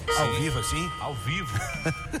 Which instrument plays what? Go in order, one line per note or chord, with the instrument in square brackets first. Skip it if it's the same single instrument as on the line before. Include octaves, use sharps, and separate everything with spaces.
[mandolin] A#4 A#5 [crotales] D#6 B6 G7
[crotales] D7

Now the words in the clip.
Ao Sim. vivo assim? Ao vivo.